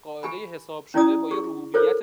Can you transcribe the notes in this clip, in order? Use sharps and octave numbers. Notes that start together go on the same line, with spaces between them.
G4 G#5 B5
C#4 E4 F4 D5 A#5 D#6
G#4 C#6
F4 A4 A#4 C5 C#5